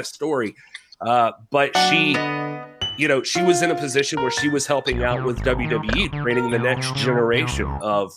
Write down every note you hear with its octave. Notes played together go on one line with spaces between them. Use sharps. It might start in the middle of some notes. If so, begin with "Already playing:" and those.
F#3 D4 F#5
D3 B3 D#5
F#7
F4
A#4
A6
A#1
C3
G#1
D#3
F#1
D3
A#4
B2
C3
C#3
B2
C#2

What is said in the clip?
a story. Uh, but she, you know, she was in a position where she was helping out with WWE, training the next generation of